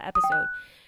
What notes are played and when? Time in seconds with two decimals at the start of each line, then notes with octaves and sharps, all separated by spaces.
0.15 D#6
0.24 G5
0.32 F#6